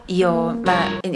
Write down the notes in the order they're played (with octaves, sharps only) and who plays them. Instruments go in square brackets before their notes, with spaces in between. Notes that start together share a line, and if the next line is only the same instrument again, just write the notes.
[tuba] A#3
[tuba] F1 [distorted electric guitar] G2 A#4 [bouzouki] C#5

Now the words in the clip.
Joo, mä,